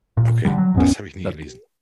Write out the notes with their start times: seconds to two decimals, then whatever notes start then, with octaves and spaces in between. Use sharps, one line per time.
0.17 A#2
0.45 D3 G3
0.58 F#3
0.74 G#1 E2 B3 C#4